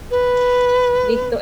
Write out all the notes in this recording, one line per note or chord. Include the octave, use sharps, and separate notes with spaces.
B4